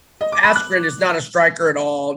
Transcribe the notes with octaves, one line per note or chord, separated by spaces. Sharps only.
D#5
D6
B5
F#6